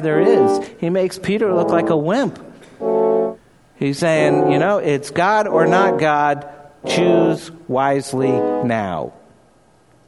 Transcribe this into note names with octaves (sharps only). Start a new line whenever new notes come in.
G3 A#3 D4 G4
A2 E3 G#3
F3 A3 C#4 F#4 A4
A2 F3 A3 C#4 F#4
F3 A#3 C#4 F#4 A#4
D2 C3 D#3 F#3 A3
G#3 B3 D#4 G#4